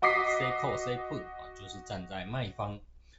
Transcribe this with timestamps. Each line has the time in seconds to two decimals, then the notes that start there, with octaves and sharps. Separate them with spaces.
0.02 F#4 D#5 D6 B6 C7